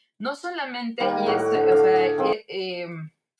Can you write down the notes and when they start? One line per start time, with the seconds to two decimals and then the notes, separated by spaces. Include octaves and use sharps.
1.00 D#3 G3 A#3
1.26 A2 F#4 D5 F#5
1.55 D3
1.72 D4 F5
1.96 G#4
2.18 D#3 F3 C4